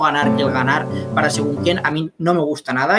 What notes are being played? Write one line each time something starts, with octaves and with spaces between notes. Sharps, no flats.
A2 C3 F#3 A3
G2
G2
A2
A2
G2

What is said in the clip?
ganar que el ganar para según quién, a mí no me gusta nada.